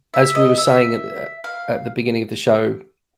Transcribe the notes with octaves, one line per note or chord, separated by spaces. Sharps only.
E5
D#5
E5
F5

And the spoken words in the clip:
as we were saying at, at the beginning of the show,